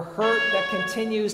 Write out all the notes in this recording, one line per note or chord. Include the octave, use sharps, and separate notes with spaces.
C#5